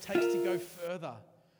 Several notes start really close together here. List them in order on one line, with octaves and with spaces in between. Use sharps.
F4 E5 A#4